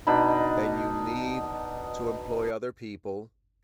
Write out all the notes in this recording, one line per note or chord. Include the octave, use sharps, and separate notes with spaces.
B2 D4 D#4 B5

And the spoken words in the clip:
and you need to employ other people